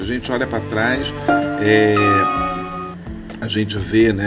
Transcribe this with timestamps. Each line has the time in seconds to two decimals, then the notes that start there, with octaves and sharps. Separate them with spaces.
0.20 D3
1.28 D4 F5 F6
1.96 C#4 F#4 D#6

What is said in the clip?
A gente olha para trás é, a gente vê, né?